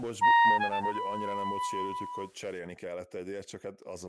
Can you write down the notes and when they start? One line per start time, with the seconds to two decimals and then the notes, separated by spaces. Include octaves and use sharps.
0.21 A#5
0.59 G#5
0.71 A5
0.82 A#5
0.93 B5